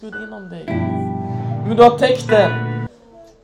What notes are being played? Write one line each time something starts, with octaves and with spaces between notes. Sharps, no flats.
F#6
G2 B2 F3 E4 G4
A#2 D3
A3 F#4 B4 A6 A#6 F7